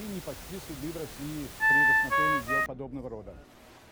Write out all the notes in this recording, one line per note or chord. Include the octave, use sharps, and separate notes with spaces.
A5
C#5
D#5